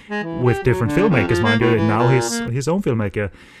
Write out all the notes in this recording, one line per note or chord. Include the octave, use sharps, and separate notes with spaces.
G#3
E3
G4
F#3
D3
F2
F3
A#3
A2
E3
A#2
A#3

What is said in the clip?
with different filmmakers, mind you, and now his his own filmmaker.